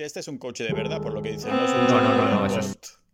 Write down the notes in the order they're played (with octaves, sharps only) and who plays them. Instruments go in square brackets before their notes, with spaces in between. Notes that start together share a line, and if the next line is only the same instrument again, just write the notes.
[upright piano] D#1 G#3 A4
[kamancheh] B3 C4
[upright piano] B2
G2 C3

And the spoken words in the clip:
este es un coach de verdad, por lo que dices, no es un no, no, no, no, Eso es...